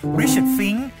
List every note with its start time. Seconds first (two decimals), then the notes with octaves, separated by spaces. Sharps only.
0.03 D3
0.14 D#3
0.24 C4